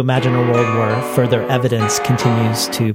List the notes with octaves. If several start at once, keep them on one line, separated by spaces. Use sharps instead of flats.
E3 G#3
B2 D5 D#5
D3
D#2 A#2 G#4 F#5
D3 F#3 A#5